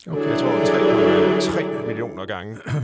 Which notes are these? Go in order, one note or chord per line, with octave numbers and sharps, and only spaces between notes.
D3 E3 F#3 G3 G#4 D5